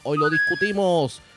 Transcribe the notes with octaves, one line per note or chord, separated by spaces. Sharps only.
D#6
F#6
G#6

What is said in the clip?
Hoy lo discutimos.